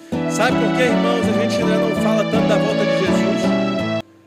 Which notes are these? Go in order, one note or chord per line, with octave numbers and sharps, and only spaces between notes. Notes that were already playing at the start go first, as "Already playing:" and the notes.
E3 B3 D4 E5
E3 G3 C#4 E4 F#5
F#3 C#4 E4 D5
A2 G3 B3
D3 F#3 B3 E4
E3 A3 E4
E3 G3 B3 D4 C#5
E3 A3 C#4 D5
B2 F#3 A3 C#4 E4 E5
B2 G3 C#4 E4 E5
A2 E3 A3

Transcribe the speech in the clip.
Sabe por que, irmãos, a gente ainda não fala tanto da volta de Jesus?